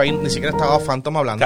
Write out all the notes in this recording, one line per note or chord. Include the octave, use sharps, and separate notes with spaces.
F#1 A#4 A#5
F2
D#3 A#4 A#5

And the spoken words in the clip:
Ahí ni siquiera estaba Phantom hablando.